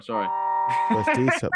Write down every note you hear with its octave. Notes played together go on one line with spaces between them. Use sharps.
G3 A#5